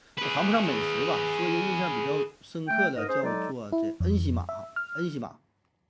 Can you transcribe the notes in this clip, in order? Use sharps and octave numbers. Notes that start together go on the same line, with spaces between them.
G#4 B4
A3 G5
G#2 A#4 D#5
C#4 G#4 C5
F#3 G#3 D#4 A4 D5
E4
F2
E5
F6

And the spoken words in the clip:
倒谈不上美食吧，说一个印象比较深刻的，叫做这恩西玛哈，恩西玛。